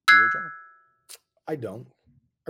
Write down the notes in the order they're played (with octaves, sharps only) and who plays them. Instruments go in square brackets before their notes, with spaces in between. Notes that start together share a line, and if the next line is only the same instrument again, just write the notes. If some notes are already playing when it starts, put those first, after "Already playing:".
[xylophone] E6 F#6 G#6 C7